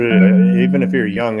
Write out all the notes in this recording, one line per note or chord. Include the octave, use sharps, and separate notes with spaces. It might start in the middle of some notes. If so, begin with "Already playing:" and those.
F#3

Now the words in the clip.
uh, even if you're young